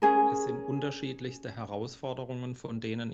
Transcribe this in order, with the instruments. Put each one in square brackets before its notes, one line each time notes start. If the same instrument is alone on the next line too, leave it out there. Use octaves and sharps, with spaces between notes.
[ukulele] C#4 G#4 A#4